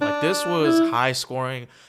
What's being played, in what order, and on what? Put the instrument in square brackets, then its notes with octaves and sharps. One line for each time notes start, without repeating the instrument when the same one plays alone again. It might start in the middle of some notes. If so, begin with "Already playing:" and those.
[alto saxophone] D4
E4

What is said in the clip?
Like this was high scoring.